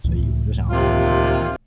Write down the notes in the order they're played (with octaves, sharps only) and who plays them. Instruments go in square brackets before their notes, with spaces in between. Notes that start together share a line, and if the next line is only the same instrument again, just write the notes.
[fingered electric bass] C#2 A2 E3
[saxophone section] D#2 C3 F4